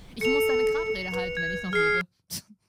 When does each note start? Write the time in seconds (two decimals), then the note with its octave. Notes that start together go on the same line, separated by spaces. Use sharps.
0.21 A4 C#7 F7
1.12 B4
1.37 G#6
1.73 G#4 F6 C7